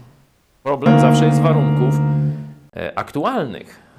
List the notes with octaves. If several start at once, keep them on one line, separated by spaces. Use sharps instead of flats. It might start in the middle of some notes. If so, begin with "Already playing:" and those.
D2 D#3 A#3